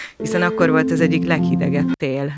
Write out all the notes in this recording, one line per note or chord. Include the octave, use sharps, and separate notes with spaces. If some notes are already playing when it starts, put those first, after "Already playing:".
A3
C4
F3
F3
C4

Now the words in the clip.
hiszen akkor volt az egyik leghidegebb tél.